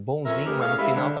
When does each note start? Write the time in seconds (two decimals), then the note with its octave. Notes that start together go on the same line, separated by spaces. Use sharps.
0.24 F2 C#4 A#4 C5 E5
0.45 C#3 A3 G4 G#4 A#4 B4
0.61 A2 C#4 G#4 F5
0.79 G3 G#3 B4 E5
0.94 D3